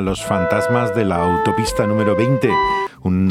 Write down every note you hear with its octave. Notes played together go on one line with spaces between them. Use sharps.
B4 E5
A4
C5
G4 B5